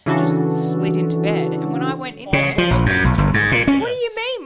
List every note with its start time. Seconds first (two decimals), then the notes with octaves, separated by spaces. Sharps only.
0.06 C#3 E3 D4 F#4 A4
2.33 C#3
2.58 F3
2.71 A#1
2.86 F#2
3.04 B1
3.18 G1
3.34 G#2
3.52 A#2
3.68 C#4